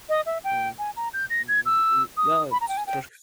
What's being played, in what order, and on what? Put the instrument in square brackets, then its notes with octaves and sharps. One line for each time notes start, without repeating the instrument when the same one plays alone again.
[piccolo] D#5
E5
G5
G#5
A#5
G6
A#6
G#6
E6
D#6
B5
A#5
G5
G#5
G5